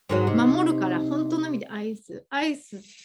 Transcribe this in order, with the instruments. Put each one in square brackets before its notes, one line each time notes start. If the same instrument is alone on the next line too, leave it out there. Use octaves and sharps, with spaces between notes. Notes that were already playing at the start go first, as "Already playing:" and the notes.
[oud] G#2 D#3 F#3
[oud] C3 [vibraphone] D#4 D#5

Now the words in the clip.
守るから本当の意味で愛す愛すっ